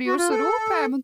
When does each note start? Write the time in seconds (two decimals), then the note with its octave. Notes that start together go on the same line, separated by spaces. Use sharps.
0.06 F#4
0.18 F4
0.30 A4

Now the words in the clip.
jūsu rūpēm un